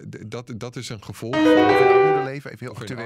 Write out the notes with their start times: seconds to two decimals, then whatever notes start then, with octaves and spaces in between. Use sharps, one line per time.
1.33 D#4
1.45 B4
1.57 F#4
1.69 G4